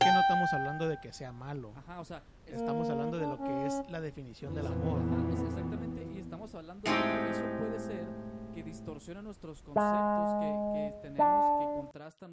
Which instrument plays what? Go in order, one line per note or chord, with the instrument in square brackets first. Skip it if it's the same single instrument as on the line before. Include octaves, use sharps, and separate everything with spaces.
[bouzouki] G5
[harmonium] A#3
D4
C#4
[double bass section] F2 A#2 E3 B3
[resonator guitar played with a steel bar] A2 G#3 C4 D#4 G4
[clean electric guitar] G#3
D4